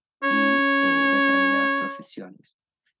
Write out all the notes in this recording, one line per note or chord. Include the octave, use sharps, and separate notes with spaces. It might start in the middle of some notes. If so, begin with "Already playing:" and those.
C#4 C#5